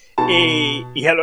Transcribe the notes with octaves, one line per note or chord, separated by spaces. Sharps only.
B2 A5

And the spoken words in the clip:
y, y,